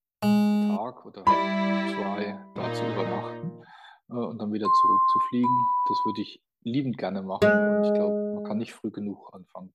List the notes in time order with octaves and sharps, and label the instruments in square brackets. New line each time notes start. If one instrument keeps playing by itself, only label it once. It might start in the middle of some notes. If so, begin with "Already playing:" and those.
[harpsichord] G#3
[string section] G3 E4 D5 [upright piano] B5
[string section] A#2 D#4
[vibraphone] C6
B5
[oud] G#3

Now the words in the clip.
einen Tag oder zwei da zu übernachten äh, und dann wieder zurückzufliegen. Das würde ich liebend gerne machen und ich glaube, man kann nicht früh genug anfangen,